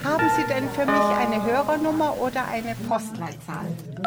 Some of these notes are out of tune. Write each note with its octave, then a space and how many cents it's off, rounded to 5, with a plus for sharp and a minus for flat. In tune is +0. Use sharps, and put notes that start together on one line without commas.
A#4 +0 A5 +0
G#3 +0 D5 +40